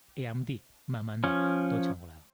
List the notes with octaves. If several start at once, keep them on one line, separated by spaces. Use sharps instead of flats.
F3 C#4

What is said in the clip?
AMD，慢慢的都抢过来了。